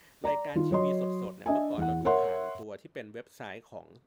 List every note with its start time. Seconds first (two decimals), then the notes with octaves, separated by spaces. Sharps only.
0.24 D5 A#5
0.55 D#3 F4
0.71 F#3 C#5 D#5 C6
1.46 D4 D#5 E5 G#5
1.78 E2 F#5
2.05 A#4 C#5 E5 F#5 C6